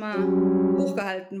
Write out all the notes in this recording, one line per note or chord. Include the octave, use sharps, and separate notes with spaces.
F#3 G3 C#4